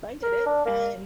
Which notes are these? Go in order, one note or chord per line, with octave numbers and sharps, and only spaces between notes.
A#4
D4
A#3